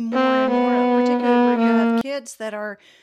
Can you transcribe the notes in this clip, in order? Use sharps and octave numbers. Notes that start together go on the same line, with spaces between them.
C4
B3
B3
A#3